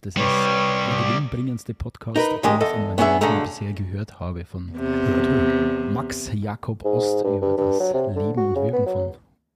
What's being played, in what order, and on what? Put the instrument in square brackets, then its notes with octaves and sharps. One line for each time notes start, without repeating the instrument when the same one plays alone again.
[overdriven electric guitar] C3 G3 [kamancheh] B4 C#5
[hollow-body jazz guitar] D#4 A#4 B4
F2 D#3 G#3 G4 A#4 D#5
E2 A4 D#5
B3 C#4 D4 G#4 E5
B1 D3 A3 G#4 A4 A#5
[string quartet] E2 C3
[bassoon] G#2
G2
G2
G2
F#3
C3
D3
F#4
C#3
B3
F#3